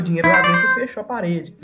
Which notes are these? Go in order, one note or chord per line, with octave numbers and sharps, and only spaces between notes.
E4
C5
D5
C5